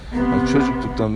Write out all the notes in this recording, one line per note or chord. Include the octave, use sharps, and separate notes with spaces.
C3 B3